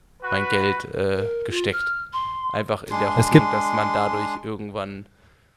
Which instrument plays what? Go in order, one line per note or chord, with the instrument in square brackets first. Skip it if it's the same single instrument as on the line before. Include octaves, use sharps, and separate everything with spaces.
[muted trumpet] F#4 [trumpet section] B4
[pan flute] A#4
F4
F6
C6
[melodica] G#3 D4 C6